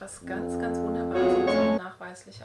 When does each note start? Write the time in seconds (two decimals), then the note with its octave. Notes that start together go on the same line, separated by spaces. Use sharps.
0.23 F2
1.14 F2 B3 F4 F#4 G#4 C#5
1.48 G#3 A3 C#4 C#5